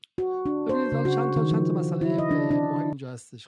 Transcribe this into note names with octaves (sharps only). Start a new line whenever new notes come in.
F#4
D4
C5
C#3
F#4
D#3
F3
E4
D#5
D4
D4